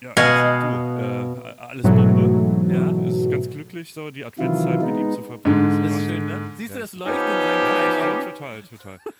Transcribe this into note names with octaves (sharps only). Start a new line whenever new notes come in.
B2 D#5 F5 F#5 G#5
G#2 B2 E3 F#3 A3
C3 D#3 E3 F#3 E4 F4
G#3 B3 D#4
G#2 D3
F3 B3 C#4 D#4 G4